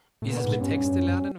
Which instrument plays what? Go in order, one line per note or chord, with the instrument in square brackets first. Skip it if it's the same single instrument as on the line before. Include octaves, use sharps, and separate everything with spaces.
[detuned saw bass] A2
[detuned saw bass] A#2 [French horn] B3
[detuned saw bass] G#2
[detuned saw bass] G2 [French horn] C#4
[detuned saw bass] G2
F#2